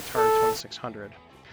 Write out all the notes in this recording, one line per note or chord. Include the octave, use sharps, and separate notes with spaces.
A4